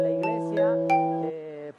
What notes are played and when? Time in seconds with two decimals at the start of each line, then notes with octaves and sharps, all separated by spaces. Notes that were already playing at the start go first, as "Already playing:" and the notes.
Already playing: E3 C#5
0.23 A5
0.57 C#5
0.90 G5